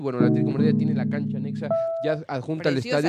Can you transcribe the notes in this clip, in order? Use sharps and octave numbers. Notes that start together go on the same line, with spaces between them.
B2 D3 A3 D#4 F#4
A2 D3 G#3 A#3
E5